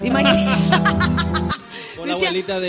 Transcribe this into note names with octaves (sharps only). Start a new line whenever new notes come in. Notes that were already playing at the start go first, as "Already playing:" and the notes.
Already playing: E2 G3
G3 E5
E3
E2
F3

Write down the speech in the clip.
Imagínate. O la Decía, abuelita de.